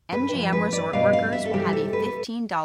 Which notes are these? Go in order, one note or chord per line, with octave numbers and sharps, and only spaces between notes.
B4
C3 F3
B4
D5
B2 G3 F5
F5
E5
A4
C3 E3 G3 G4
A4
B4